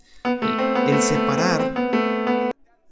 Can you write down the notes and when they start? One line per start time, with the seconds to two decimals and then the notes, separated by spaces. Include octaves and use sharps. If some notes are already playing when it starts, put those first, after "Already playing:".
0.25 B3
0.42 A3
0.58 C4
0.75 B3
0.92 A3
1.15 A3
1.37 C4
1.59 C4
1.76 B3
1.93 A3
2.27 B3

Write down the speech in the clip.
El, separar